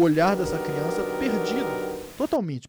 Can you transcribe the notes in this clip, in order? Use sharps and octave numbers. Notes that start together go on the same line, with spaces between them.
D3 D#3 F#3 B3 G4 A#4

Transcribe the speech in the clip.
olhar dessa criança perdido, totalmente